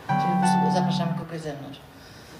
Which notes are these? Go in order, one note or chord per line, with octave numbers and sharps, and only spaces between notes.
D3 F#3 B3 G5 B5
F#5 A5